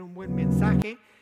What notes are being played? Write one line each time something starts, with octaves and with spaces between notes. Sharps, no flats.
D#2 C#3 F#3 B3